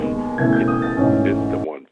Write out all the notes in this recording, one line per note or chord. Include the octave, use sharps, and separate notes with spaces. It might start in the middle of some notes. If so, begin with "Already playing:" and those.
Already playing: D#2 D#3 G#3 B3
E1 E2 C#3 E3 A3 G#6
G6
D#6
A6
G#2 E3 A3 C#4